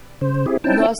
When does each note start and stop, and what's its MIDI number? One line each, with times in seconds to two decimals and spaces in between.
0.21 0.46 49
0.21 0.46 72
0.46 0.57 60
0.46 0.57 64
0.46 0.57 67
0.46 0.57 68
0.64 0.86 60
0.64 0.86 61
0.64 0.86 63
0.64 0.86 64
0.64 0.86 79
0.64 0.86 81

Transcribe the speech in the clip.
nós